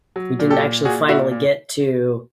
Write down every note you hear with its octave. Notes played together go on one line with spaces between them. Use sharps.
F#3
A#2
G4 A4
A#2
A#2 F#4 G#4
A#2 E4 F#4
A#2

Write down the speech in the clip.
we didn't actually finally get to